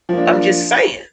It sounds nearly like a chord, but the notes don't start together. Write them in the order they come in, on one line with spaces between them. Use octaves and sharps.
F3 A#3 D4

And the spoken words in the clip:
I'm just saying.